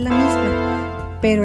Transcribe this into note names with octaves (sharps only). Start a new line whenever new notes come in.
B3 E4 A4 C5 F5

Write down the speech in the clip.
la misma, pero